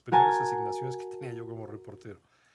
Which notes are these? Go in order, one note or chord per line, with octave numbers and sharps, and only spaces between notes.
F#4 A#4 G#5 A5